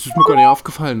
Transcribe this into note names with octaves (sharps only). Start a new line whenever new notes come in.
F5
C#6
A4
G#5